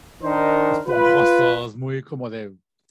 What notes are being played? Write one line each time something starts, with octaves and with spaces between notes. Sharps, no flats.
D#3 D4 D#4 A#4 C5
F4 B4